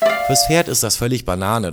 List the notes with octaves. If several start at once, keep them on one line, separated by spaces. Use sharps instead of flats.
D5 E5 F5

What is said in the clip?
Fürs Pferd ist das völlig Banane.